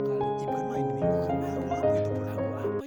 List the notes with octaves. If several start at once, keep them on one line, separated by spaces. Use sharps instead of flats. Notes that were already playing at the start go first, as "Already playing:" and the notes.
Already playing: C#3 G#3
G#3 G#5
C4 G5
C#3 G5
F2 D#5
C#3 F5
C4
F5
G#2 D#5
C4
C4 C#5
G#3